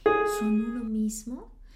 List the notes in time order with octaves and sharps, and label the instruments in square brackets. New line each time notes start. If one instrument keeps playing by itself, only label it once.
[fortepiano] G#4